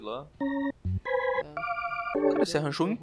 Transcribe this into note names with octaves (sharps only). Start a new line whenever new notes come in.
C#4 A#5
F#2
B4 C5 G#5 B5
F5 D6
D4 G4 A4 C#5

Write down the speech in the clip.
lá. É. Aí Cara, você arranjou um ruim.